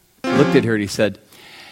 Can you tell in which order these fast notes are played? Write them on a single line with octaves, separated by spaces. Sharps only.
C4 F4 C#4 G4 F3